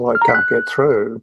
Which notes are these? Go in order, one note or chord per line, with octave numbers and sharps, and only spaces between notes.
F6
A#5
B6
F#6